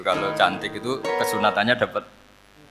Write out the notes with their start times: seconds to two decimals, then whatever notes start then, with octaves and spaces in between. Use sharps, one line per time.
0.12 A2 D#3
1.04 B3 A#4 C#5